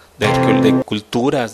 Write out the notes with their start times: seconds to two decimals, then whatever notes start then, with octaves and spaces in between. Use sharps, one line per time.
0.22 F2 C3 E3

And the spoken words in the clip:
de, de culturas,